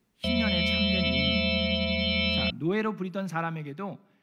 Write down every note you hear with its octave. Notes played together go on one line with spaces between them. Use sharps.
E2 F#3 G3 A3 C5 E5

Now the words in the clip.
희년의 참된 의미입니다. 자, 노예로 부리던 사람에게도